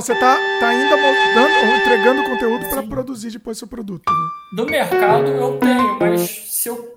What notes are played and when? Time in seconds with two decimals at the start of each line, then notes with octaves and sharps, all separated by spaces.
0.11 G4 A5
4.07 D6
4.68 C#7
4.91 F#4
5.10 C#3
5.62 B3
5.79 C6
6.01 F3